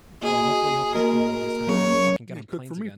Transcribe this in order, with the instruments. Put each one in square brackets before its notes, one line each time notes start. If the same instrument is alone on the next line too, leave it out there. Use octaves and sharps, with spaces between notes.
[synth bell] A#3 F#4 D#5 [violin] G#4
[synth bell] A#3 F#4 D#5 [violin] A#4
[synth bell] F#3 A#3 C#4 G#4 [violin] C#5